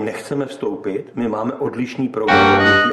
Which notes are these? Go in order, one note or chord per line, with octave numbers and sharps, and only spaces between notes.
G2 A#3 C#4 F#4 G5
D#5 F#6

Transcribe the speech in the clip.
nechceme vstoupit, my máme odlišný program od hnutí